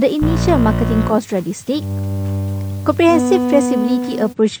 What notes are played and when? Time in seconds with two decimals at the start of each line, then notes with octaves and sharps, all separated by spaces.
0.22 A#1
1.74 G2
3.10 B3